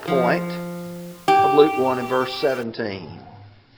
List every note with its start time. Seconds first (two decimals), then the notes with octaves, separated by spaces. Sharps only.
0.08 F3
1.28 G4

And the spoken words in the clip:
point of Luke 1 and verse 17